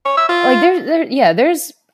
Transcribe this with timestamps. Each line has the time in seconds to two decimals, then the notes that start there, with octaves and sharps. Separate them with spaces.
0.05 C#5
0.17 E5
0.29 F4